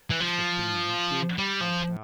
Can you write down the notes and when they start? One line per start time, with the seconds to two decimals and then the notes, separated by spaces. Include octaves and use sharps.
0.10 E3
0.20 F3
1.38 G3
1.61 F3